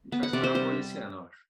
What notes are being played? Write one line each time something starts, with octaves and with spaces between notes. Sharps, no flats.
B3
F#5
C3 D5
C5
G3 C5